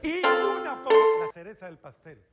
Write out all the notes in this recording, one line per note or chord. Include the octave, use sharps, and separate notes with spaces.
F3 C4 F4 A4
A4 C6